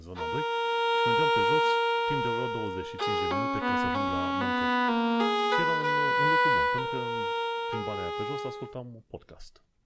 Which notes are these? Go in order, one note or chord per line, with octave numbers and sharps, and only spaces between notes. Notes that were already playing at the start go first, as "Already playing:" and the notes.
A#4
G#4
C#4
B3
C#4
B3
A#3
G#4
B4
B4
A#4
G#4